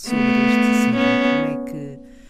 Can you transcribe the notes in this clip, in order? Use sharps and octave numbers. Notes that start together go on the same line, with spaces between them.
A3 B3
B3 C#4